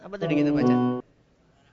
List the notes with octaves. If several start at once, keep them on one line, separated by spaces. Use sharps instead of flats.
E3
D3
B2